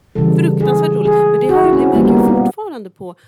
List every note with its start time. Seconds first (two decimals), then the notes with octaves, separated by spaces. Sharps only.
0.15 C#3 E3 G3 A4
0.61 G#4
1.05 G#4
1.49 F#4
1.64 E4
1.73 C#4
1.79 C4
1.94 D#3 G3 A#3 B3
2.05 A#3
2.17 B3
2.28 B3